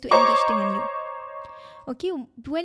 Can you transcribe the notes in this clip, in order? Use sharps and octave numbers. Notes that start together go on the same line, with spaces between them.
C5 C#5 D#5 A#5 C#6 D6